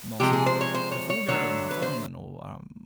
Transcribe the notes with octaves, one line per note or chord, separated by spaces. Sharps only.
C3 F3 G#3 G4
G#4
C5
C#5
C5
C#5
C#5
D3 F#3 A3 C#5
B4
C5